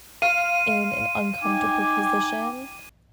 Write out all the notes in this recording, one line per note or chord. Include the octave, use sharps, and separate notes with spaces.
F5 C6 D#7
D#4 G5 G#5 D6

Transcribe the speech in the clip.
in an uncomfortable position